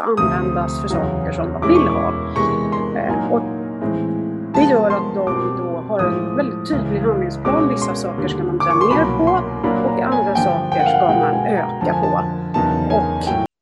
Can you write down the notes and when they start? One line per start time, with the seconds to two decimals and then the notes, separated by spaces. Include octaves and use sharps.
0.17 D2 C3 F3 A3 C4 D#6
0.90 E2 C#3 F#3
1.62 E2 B2 G#3 C#4 E4 D6
1.75 C#6
1.89 D6
2.36 C3 E3 G#3 B3 C#6
2.72 C6
3.08 A#2 F#3 A#3 D#4 G#5
3.81 A2 E3 G#3 C4
4.54 C3 F3 G#3 B3 A5
4.90 C6
5.27 B2 G3 C4 D6
5.99 A2 F3 G#3 D#6
6.72 C#2 C#3 E3
7.45 B2 G#3 C#4 D6
7.82 C6
8.17 D#2 D3 G3
8.60 D6
8.70 C#6
8.81 C6
8.90 C2 B2 F#3 A#3 B5
9.27 C6
9.63 A#2 F#3 A#3 D4 B5
9.87 A#5
10.12 G#5
10.35 G2 D3 F3 G5
10.72 G5
10.79 F#5
10.86 F5
10.94 F#5
11.09 B2 G#3 B3 G5
11.33 G#5
11.57 A#5
11.81 F2 D3 F3 A5
11.92 G#5
12.03 A5
12.54 E2 C#3 F#3 B3 D#4 A5
12.90 G#5
13.27 A2 F#3 A3 G5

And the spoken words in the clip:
användas för saker som de vill ha. Eh, och det gör att de då har en väldigt tydlig handlingsplan. Vissa saker ska man dra ner på och andra saker ska man öka på. Och,